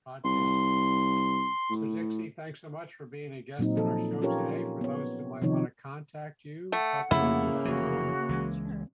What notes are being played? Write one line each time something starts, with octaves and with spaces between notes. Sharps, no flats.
C2 C6
A2
A#2 F#3 C4 D#4
F3 A4
C#4 F4 G4 A#4 C#5
B3 C#5
C3 D#3 F3 D#4 C#5
A3 F#5
F2 C#3 A3 A#3 E4
F1 E3 F#4
C#2 E3 G#3